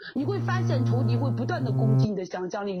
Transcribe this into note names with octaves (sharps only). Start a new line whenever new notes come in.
A#2
C3